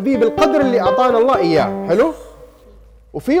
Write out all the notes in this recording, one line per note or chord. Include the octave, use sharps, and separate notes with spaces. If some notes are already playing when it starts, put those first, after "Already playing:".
D4
G4
G3
C5
D4
G4
G3